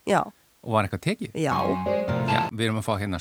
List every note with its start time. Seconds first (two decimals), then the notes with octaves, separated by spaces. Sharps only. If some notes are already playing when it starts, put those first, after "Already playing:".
1.51 F#2 G#5 C6 C#6
1.86 G#3 C5 D5
2.08 F2 A2 C3 F4 A#4
2.28 E4 G4 A5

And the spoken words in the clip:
Já. Og var eitthvað tekið? Já. Við erum að fá hérna.